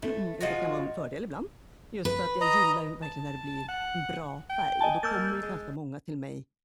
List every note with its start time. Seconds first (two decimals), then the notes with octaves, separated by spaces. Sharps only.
0.02 A3
0.41 F3 G#3 F4 F#4
2.05 B4
2.41 D#5 A#5
3.02 A5
3.68 F#5
4.49 G5
4.81 D#5 G#5 A5
5.03 A#3 E6 G6 A6
5.43 G#3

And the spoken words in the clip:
vilket kan vara en fördel ibland. Just för att jag gillar verkligen när det blir en bra färg. Och då kommer ju ganska många till mig